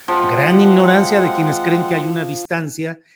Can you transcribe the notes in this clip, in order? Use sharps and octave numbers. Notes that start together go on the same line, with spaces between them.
F3 G#3 C4 F#5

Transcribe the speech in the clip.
Gran ignorancia de quienes creen que hay una distancia